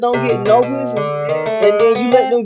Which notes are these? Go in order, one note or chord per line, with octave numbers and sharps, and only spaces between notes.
C3
B2
B2
B2
D3
D#3
A3
G#3
A#3
B3
C4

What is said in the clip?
don't get no pussy, Yeah. and then you let them